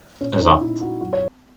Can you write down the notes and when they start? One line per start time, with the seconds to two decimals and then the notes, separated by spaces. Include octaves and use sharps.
0.21 A#2 C#4
0.41 D#4
0.61 A#2 E4
0.81 F#4
1.01 F#2 F#4
1.13 C#5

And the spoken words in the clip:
Esatto.